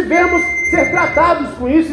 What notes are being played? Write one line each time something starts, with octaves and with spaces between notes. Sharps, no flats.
C7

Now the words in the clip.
vemos ser tratados com isso